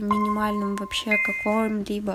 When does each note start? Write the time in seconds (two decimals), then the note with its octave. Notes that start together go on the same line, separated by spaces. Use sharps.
0.11 C6
1.11 C7 D#7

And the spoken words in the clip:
минимальном вообще каком-либо